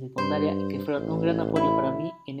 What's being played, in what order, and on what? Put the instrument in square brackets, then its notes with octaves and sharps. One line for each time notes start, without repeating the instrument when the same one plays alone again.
[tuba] G2 [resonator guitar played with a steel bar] C5
[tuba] A1
[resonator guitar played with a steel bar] E4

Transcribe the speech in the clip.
secundaria que fueron un gran apoyo para mí en